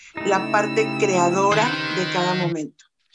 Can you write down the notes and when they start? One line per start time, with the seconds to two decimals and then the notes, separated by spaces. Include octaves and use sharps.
0.17 C#3 A3 D#4 E4 G4 E6
1.52 D#3 B4 C5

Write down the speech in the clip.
la parte creadora de cada momento.